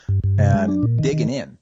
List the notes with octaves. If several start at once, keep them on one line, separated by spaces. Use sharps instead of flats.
G2
G2
C3
G#3
D4
A#2
D#3
D#3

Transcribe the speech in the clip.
and digging in.